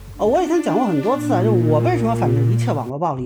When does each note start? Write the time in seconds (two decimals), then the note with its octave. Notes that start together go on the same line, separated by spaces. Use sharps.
0.14 D4
1.11 A#2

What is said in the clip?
呃，我以前讲过很多次啊，就我为什么反对一切网络暴力？